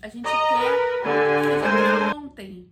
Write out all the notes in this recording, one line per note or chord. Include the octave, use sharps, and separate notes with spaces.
D#5 A#5
A#4 B4
D3 G4 G#5
G#3 A3 A#4 C5 G#5